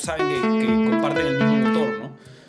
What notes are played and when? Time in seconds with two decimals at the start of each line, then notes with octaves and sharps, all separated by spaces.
0.19 F#4
0.43 A3
0.68 A3
0.92 E4
1.16 B4
1.41 A3
1.65 A4